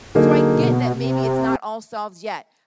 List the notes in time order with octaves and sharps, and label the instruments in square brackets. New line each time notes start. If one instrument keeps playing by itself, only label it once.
[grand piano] D3 F#3 A#3 D#4 G#4
[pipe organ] B2
C3